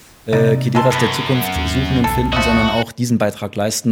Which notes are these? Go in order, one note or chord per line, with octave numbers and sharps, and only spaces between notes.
C3 A#3 C4 D#4 D5
G#3 A4 C6
F#2 B3
D#2
D#1 B1 C4 A4
F3 A3 F#4 D#5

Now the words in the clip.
äh, Kediras der Zukunft suchen und finden, sondern auch diesen Beitrag leisten.